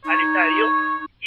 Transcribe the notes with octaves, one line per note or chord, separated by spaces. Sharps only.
D#4 C#5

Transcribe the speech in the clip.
al estadio, y